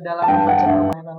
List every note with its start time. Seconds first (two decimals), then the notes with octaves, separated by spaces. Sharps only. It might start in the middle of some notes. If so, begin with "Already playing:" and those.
0.22 A5
0.28 G2 G5
0.47 F#5
0.66 G2 E5